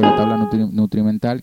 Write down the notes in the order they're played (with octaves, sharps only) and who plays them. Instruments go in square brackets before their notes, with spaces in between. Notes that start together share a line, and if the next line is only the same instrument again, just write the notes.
[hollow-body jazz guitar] G#4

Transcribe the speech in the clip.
a la tabla nutrimental,